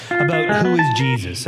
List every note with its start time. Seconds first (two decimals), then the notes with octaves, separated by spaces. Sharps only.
0.11 F4
0.33 F4
0.49 G#3
0.65 B3
0.79 A5
1.00 A#4